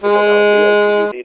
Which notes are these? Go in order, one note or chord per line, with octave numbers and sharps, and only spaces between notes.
G#3